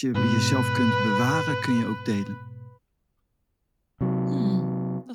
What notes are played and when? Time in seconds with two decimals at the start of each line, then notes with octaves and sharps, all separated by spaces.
0.14 G#2 B2 B4
4.01 C3 F#3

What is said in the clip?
je jezelf kunt bewaren, kun je ook delen. Hmm, dat